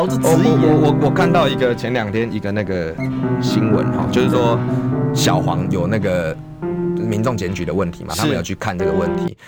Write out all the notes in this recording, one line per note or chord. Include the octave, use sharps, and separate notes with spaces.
C3
C3
D#3
G3
G3
C3
B2
G#2
B2
G2
G#2
B2
C3
D3
D#3
F3
G3
F3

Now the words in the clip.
我是质疑。我我我看到一个前两天一个那个新闻哈，就是说小黄有那个。民众检举的问题嘛，他们要去看这个问题。